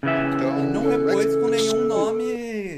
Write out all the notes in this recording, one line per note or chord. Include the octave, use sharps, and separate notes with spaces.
C#3 E3 E5
A4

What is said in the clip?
Então. e não é repôs com nenhum nome,